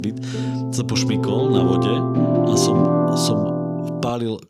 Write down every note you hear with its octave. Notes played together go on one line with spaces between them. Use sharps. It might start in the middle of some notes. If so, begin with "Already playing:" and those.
Already playing: B2 A3 C4
B2 A3 C4 A4
B2 A3 C4 B4
A4
G4
G4
G4
B2 A3 C4 F4
E3 B3 D4 E4
F4
F4
G4
E3 B3 D4